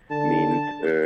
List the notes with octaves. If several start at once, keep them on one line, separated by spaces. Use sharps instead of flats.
D3 A5